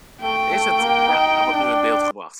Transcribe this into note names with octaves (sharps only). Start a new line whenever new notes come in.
A3 G5
A3
A#3
D#4
D4